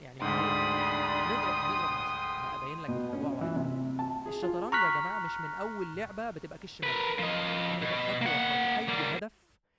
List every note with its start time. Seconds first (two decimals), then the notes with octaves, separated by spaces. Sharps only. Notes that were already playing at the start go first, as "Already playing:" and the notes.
0.22 D2 G#2 D4 G5 B5 C6 D#6
2.88 B2
3.13 C#4
3.41 E3
3.56 C3
3.99 A5
4.26 G#4
4.43 F4
4.72 A#5 C#6 F6 F#6 B6
6.84 A#4 B4
7.19 F3 D#5
7.82 B2
8.22 A#3 F#5
8.88 G3 A#3